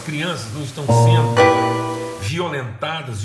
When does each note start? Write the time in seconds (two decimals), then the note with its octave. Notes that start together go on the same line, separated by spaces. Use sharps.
0.88 A#2 A#5
1.37 E4 G4 B4